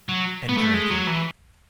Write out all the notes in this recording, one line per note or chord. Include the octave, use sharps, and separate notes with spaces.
F#3
B3
A3
G#3
F#3
E3